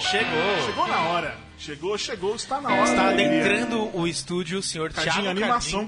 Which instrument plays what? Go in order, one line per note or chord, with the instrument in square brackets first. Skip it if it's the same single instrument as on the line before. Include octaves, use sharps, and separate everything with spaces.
[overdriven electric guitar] F#5
B2 F3
A#3 G5
B3 D5
C6
A3 G5
[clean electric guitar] B3 D#4 F4 [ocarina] D5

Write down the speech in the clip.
Chegou. Chegou na hora. Chegou, chegou, está na hora Está da alegria. adentrando o estúdio o senhor Cadinho, Thiago animação Cardim.